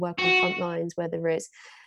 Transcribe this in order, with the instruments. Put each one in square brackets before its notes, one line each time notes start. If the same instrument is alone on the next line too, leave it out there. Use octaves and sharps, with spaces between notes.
[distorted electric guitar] F#4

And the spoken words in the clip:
work on front lines whether it's